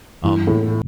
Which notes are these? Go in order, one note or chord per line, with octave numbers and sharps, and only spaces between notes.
E3
A2